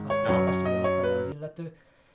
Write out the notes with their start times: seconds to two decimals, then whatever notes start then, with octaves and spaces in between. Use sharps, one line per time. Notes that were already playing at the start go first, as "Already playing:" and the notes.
Already playing: G#2 D#3
0.10 C#5
0.28 F#2 F#3 C#5
0.47 C#5
0.65 D#5
0.84 C#5
1.03 B4